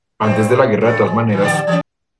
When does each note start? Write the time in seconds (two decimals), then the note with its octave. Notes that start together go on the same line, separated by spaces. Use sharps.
0.22 G2 B2 C4
0.81 G2 A3
1.00 G#3
1.29 B2 E3
1.42 D3 G4 D5
1.67 E3 G3 C#4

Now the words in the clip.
antes de la guerra, de todas maneras,